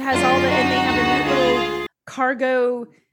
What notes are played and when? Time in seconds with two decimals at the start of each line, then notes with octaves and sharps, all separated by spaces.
0.11 F#2 D3 G#3 D4 F4
0.48 D#4 F#4
0.86 D2 D3 G#3 B3 D#4 F#4
1.24 F4 G#4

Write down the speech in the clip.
has all the, and they have a neat little cargo